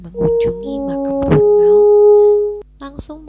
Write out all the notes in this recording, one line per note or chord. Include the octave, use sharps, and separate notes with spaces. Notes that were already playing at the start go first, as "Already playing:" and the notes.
A#4
C#4
G#4